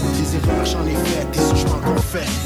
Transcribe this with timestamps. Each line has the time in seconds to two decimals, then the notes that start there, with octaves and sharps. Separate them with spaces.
0.01 C#3 G#3 C#4 F#4
0.46 F3 G#3 C4 D#4 F#4
0.92 G#2 F#3 C4 F4
1.37 D#3 A#3 C#4 F#4
1.83 C#3 F#3 A#3